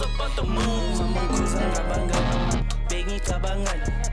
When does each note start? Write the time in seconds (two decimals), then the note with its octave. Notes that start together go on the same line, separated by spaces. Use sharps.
0.15 C#6
0.48 F3 A3 D6
1.15 G3 B4 F#5 G5 D#6
1.30 F2 G#3 C4 A4 C#6
1.59 G#2 C#4 D#4 A4 F#5 G5 C6
2.14 C2 F2 A#2 F3 A5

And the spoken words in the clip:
about the moon. Mama ngikhuza ngabangani bengicabangani